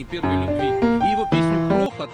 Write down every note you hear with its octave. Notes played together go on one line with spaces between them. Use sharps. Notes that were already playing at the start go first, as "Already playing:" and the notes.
F#2
D4
G4
A#3
G5
E3
G3